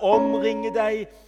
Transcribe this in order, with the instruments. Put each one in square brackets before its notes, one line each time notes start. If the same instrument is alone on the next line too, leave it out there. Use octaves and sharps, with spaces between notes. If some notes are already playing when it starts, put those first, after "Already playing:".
[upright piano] C#4 A#5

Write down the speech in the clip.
omringe deg